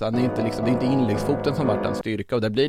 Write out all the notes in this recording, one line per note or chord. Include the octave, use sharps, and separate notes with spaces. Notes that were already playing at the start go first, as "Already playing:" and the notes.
G#1 G#2 F#3 B3 F#5
E5
G#1 G#2 F#3 B3 E5
G#5
G#1 G#2 F#3 B3
G#1 G#2 F#3 B3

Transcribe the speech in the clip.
Han är inte liksom, det är inte inläggsfoten som varit hans styrka och där blir